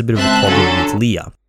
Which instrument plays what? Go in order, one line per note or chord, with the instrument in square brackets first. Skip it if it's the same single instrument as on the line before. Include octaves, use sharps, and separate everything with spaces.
[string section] C#2 C4 C5 E5 A5 F#6
D3 F#3 C#4 F4 A4